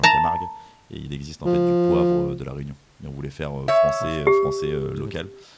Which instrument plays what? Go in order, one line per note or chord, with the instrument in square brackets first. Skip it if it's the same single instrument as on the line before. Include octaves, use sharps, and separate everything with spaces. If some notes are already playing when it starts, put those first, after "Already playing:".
[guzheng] A5 A#5
[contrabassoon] F3
[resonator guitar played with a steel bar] C#5 E5
[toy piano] G4